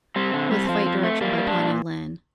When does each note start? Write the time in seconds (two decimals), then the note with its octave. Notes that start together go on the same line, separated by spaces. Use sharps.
0.16 G3 C4
0.33 D3
0.51 G3
0.69 F3
0.86 F3
1.03 A3
1.21 G3 A#3
1.38 G3
1.47 D4
1.55 A#2